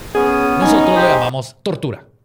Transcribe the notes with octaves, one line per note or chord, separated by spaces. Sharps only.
B3 C#4 G#4 D#6
D#4 G#5
G4 G#4 C5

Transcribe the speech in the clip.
güey. Nosotros lo llamamos tortura.